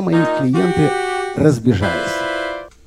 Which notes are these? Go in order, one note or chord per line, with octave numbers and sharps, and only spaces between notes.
A#2 D#4
F#4 G4
E4 F4 B4 C5 D5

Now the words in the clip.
мои клиенты разбежались.